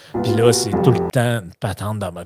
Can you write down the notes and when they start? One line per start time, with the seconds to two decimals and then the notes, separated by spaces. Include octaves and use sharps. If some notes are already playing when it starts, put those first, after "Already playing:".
0.14 C2 A#2 G3 B3 F4
0.28 F4
0.44 F#4
0.72 F1 F2 C3 F3 F4
0.82 F#4
0.92 G4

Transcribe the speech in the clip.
Puis là, c'est tout le temps une patente dans ma...